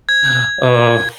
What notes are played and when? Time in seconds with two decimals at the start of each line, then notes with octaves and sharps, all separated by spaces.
0.09 G#6